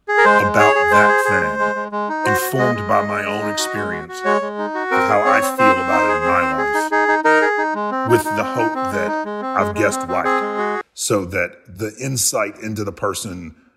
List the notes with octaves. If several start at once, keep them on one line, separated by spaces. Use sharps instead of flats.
G#4
A#4
G#3 C5
G#3
G#4 C#5
G#4
G#3 C5
G#4
G#4
G#3
G#3
G#3
G#3
D#4
F#4 C5
F#4
G#3 D#5
G#3
G#3
G#3
G#3
D#4
F#4
G#3
F#4
F#4
G#3 C#5
G#3
D#4
F#4
C4 A#4
G#4
C4 C#5
C4
C4 C5
C4
D#4
G#4
C4
C4
G#4
D#4
D#4 G#4
D#4
D#4 A#4
G#4
D#4
G#3
C4
D#4
D#4
C4
D#4
C4
G#3
D#4
G#3
C4
G#3
G#3
C4
C4
C4 G#4
G#3
F#4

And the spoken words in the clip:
about that thing informed by my own experience of how I feel about it in my life with the hope that I've guessed right so that the insight into the person